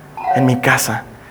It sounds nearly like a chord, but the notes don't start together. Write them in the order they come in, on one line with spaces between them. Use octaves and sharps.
A5 A#5 F#5 F5 C#5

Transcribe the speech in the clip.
en mi casa.